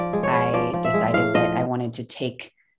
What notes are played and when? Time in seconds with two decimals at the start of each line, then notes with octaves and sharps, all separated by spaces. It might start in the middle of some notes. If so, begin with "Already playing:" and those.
Already playing: F3 D5
0.13 G#3
0.23 C#5
0.33 C#4
0.53 F3 D5
0.73 F3
0.84 E5
0.94 G#3
1.14 A2 F5
1.34 F3 D#5